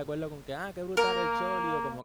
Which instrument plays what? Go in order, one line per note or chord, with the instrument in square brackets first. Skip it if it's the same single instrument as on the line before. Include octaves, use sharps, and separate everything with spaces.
[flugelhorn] A#3 [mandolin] A#4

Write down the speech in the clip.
acuerdo con que, ah, qué brutal el Choli, o como